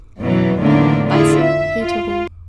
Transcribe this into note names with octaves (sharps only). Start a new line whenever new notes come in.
F#2 B2 E3 F#3
E2 A2 D3 D#3 A#3 D4
D3 E4 F4 G#4
E5
F4